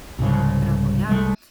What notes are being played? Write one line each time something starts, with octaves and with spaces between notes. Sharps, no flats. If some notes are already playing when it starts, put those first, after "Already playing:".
C2 G#2 C#3
C2 G#3 A3